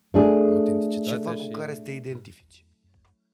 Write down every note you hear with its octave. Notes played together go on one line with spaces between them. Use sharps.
A3 D4 G#4